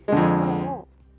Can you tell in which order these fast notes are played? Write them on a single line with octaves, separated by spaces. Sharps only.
G#3 D3 F2